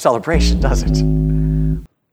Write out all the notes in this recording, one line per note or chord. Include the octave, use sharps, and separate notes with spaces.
A#1
G1
G#1